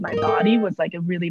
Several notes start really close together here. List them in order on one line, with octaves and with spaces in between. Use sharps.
C#5 A#4 D#5 G5 A4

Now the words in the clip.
my body was like a really